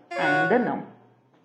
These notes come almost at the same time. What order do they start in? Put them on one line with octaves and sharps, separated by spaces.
F4 C#5 F#4 F#5